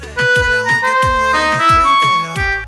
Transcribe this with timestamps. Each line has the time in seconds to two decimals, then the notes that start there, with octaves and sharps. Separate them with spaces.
0.17 B4
0.43 B4
0.66 A#5
0.83 C5
1.33 D#4
1.59 E4
1.85 C#6
2.36 G4